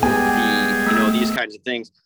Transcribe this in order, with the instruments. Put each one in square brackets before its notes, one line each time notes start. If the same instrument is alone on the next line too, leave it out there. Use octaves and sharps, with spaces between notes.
[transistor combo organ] G3 G#3 G#4 [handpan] B3 G4 [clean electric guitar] G5 G#5
[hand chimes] A3 E6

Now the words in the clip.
or the you know these kinds of things